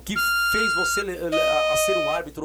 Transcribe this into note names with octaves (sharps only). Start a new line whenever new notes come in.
F6
D#5